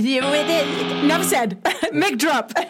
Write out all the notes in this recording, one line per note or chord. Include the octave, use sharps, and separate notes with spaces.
F2 G#4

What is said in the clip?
enough said. Mic drop.